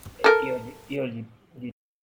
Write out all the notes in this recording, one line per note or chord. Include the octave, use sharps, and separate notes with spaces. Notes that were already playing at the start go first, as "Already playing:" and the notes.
A4 A#4